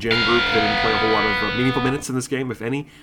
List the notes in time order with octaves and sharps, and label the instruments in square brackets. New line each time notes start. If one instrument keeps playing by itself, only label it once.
[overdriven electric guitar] B3 F5